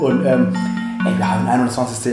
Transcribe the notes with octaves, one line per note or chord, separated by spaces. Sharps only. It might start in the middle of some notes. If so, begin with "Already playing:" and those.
Already playing: A5
F#3
F#3
A#3 A5
A#3
F#3
F#3 A#5